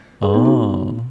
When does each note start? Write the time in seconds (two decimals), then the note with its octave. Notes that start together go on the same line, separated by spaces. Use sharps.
0.23 G#4 B4
0.34 B3 D#4
0.45 D#4 F#4